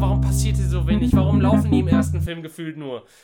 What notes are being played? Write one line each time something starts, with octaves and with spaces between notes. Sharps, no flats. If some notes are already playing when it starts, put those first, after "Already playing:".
Already playing: C2 C3
G#3
B3
F2 D3 G#3 C4
G#3 C4
B3
G#3 C4
B3 D4
G#3 C4